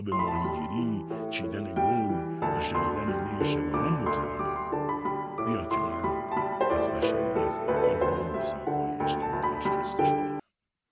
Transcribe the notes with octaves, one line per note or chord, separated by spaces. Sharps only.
A2 C6
B5
A5
B5
G3
E3
A2
A2
G3 G5
E3
D2 A5
D2 C6
G3
D3
D2 D6
D2 C6
G3 D6
C6
D3 A5
B5
G3 B5
A2 D6
A2 C6
G3 B5
A5
G3 B5
C5
A2 D5
A2 B4
G3 A4
D2 B4
A4
B4
D2 C5
G3 E5
D3 F#5
D2 G5
A5
D2
B5
G3 B5
D3 G5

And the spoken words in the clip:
به ماهیگیری چیدن گل و شنیدن نی شبانان بگذرانیم. بیا که من از بشریت با آن همه میساقهای اجتماعیش خسته شدم.